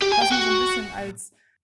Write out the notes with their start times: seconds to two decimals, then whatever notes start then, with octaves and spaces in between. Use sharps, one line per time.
0.02 G4
0.12 G#5
0.22 G5
0.32 F#4